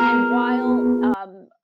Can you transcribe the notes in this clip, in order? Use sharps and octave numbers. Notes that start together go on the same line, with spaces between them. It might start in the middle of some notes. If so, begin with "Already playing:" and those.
Already playing: B3 F4 G#4 A#4 B4
B3 F4 G#4 B4